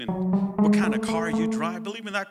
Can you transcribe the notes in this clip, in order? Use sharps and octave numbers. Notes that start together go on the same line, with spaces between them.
F#3
G3
G#3
A3
A3
A3